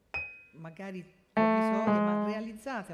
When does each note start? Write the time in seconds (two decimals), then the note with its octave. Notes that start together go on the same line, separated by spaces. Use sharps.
0.14 D#7
1.37 A3
1.87 G#3